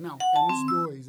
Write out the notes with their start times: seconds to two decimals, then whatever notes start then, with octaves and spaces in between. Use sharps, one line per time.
0.20 F#5
0.36 A5
0.49 C4
0.68 E6